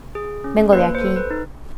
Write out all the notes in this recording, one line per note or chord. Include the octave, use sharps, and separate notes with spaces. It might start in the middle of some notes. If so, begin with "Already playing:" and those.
G#4
C#4
A#3 B4
C5
A4
B4
D#4